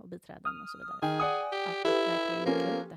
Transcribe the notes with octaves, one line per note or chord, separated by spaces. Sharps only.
D#6 F6
D#3 G#4 G5 G#5
D5 F#5 D#6
G4
E4 G4 A4 B4
F3 A#3 C#4 A#4